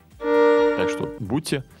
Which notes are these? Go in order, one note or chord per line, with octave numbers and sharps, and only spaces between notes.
D4 A#4